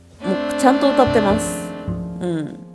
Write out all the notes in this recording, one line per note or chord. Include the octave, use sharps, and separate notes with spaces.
A3 C4 D4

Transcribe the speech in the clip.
もうちゃんと歌ってます。うん。